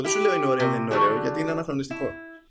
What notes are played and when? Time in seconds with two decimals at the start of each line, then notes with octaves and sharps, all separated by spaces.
0.04 E4 G4
0.60 C3
0.91 D3 E3 G3 A3 F#4 G#4
1.91 E4